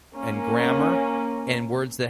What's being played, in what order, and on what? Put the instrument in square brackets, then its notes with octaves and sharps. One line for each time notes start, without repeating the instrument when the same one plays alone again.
[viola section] A#3 C#4 A#4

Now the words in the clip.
and grammar and words that